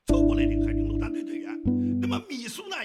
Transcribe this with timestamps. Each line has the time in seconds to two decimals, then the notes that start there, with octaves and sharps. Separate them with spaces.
0.09 G#1 D4 E4
1.65 G2 B3